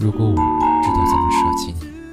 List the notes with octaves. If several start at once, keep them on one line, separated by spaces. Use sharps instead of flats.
A#3 D#4 F#4
A5 B5
G#5 A#5
G3 A#3 C#4 F4 A5 B5
B5
A#5 C6
A5 B5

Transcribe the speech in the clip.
如果我知道怎么舍弃你，